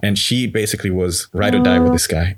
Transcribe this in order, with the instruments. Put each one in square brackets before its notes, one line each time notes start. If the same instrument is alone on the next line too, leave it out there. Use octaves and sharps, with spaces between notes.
[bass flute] B3